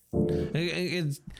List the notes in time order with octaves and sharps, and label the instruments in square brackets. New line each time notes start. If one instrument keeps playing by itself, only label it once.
[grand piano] E1 D#2 D3 F3 A3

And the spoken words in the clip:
It's,